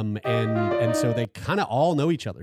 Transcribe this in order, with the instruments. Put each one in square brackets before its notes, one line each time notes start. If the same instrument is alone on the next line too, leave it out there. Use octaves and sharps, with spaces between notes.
[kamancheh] G4 [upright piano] D#5
[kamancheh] F4
[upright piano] D5
[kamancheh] D#4